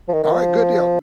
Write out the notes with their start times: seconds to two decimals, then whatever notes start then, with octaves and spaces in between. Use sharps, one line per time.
0.08 F3
0.13 D#3
0.23 D#3
0.32 F3